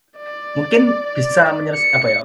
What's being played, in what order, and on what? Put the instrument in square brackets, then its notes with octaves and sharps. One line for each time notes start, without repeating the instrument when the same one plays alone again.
[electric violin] D5
D5
C#7